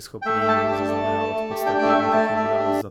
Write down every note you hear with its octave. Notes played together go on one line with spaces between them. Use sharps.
G5
A3 E5
A3 G5
A5
G4
D4
A3
A3
A3
A3
G4
D4 G5
A3 G5
E5
A3 G5
A3 A5
A3
E5
G4
D4